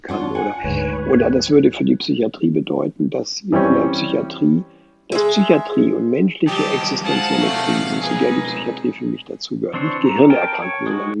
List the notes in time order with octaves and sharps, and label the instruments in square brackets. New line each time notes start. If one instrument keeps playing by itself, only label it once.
[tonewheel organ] D4 [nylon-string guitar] F4 C#5 F#5
[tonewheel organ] F#5 [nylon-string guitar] G#5
[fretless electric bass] D2 G#2 [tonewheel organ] B4 C#5
[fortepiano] E3 G3 C4 C#4
[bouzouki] G#3 E5
[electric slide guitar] D#3 F#3 G3 [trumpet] G4 [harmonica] D#5 A5
[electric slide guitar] G#3 C5 [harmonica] F5 [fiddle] F#5 [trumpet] A5
[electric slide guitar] B2 G#3 C4 [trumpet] A3
[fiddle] D#4 B4 [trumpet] G#4
[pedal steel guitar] E3 C4 D4 C5 C#5
A#5
A#4 G5 A5
C#5
G#3 F#4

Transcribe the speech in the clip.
kann. Oder, oder das würde für die Psychiatrie bedeuten, dass wir in der Psychiatrie, dass Psychiatrie und menschliche existenzielle Krisen, zu der die Psychiatrie für mich dazugehört, nicht Gehirnerkrankungen, sondern